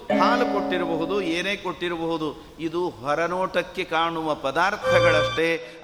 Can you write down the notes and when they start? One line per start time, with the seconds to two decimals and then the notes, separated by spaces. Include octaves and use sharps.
0.10 G#3 C#4 D5 F#5
4.83 A#1 C5 D6 G6